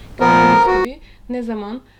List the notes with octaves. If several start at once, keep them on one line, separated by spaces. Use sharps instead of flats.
A#2 F3 B3 A#4
F#4